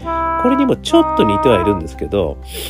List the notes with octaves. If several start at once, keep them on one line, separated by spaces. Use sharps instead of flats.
E4
D#4
E4
D#4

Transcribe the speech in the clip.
これにもちょっと似てはいるんですけど